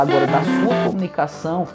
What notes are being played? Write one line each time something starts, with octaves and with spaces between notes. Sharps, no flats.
F4 F#5
D3 E3 E4 G#4
F#3 C4
F3 G4 E5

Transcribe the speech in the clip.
agora da sua comunicação